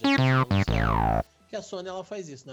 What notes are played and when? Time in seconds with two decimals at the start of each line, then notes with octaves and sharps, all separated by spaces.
0.04 C#4
0.18 C3
0.51 G2
0.68 A1